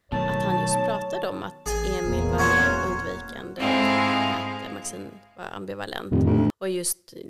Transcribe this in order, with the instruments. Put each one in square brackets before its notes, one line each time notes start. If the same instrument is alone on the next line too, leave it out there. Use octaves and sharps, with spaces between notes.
[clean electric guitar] B2 D#3 A3 [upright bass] F#3 [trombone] C#5 [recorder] A5
[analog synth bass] A1 [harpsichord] G#4 G#5
[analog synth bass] D#1 [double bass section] E2 A#3
[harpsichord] C#4 F#4 C5 [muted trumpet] C#5
[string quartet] G#2 G#3 F5 [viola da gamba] C4 E4 A4
[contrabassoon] F1 [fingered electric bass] F2 A2 D#3
[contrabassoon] D2